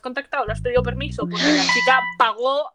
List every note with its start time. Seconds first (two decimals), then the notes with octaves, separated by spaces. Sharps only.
0.48 G#1
0.77 B1
1.22 F3
1.69 B5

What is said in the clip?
contactado? ¿Le has pedido permiso? Porque la chica pagó